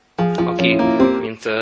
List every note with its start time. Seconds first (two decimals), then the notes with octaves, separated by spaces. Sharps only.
0.18 F3 G#4
0.38 F3 F4
0.59 F3 C#4
0.72 E4
0.79 A#3 F4
0.86 E4
0.99 C4 G4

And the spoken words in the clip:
aki, mint